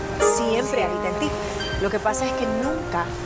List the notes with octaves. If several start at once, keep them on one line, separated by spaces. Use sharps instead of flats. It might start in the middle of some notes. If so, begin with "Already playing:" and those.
G#3 G#4 A#4 D5
G6
C4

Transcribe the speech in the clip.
siempre habita en ti. Lo que pasa es que nunca